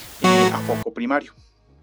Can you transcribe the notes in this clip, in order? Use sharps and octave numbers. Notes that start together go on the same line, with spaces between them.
A2 E3 F#3 A3 F#4